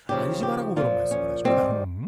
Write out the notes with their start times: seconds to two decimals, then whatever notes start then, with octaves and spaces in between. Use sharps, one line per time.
0.09 D#2 C#3 F3 G4
0.43 G4
0.76 A#2 F3 F4
1.11 C#4
1.44 G#2 D#3 G3 C4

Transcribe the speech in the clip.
안심하라고 그런 말씀을 하십니다. 음.